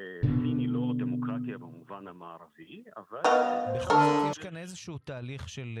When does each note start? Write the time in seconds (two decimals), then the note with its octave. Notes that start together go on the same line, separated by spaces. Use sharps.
0.23 B2 D3
3.24 B3 D#5 F5
3.66 C5
3.90 D3 D4 A4 A#4